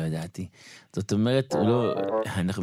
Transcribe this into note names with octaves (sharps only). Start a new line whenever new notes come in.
D2
A#2
D#5
G2
A2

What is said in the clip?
ידעתי. זאת אומרת, הוא לא, אנחנו